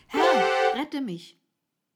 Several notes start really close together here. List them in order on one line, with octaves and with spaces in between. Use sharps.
A4 G4 F#5 C5